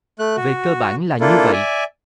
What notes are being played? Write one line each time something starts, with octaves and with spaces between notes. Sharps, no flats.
A3 F#6
F#4
A#3 D4 E4 F4 A4
D5 E5 G#5